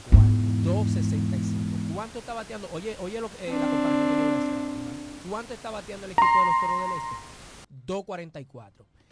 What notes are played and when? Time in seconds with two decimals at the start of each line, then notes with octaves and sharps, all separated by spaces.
0.12 E2 G#2
3.48 C4 D4
6.18 A#5 C6